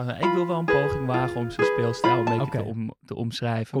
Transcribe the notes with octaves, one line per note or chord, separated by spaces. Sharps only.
F4 B5
G#4 B4
F4
G#4 B4
F4 B5
A5